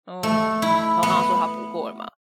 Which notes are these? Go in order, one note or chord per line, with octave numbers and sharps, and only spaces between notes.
A3
E4
B3